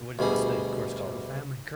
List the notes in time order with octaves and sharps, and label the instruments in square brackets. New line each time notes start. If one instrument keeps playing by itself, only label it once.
[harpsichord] D2 B2 G3 G#4